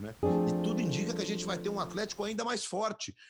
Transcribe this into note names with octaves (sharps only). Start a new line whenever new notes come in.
F3 A3 C4 D4 G#4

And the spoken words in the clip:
Né? E tudo indica que a gente vai ter um Atlético ainda mais forte,